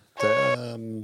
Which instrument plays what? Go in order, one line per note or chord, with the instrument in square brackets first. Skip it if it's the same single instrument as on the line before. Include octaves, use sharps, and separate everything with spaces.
[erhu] C#5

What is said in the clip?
det,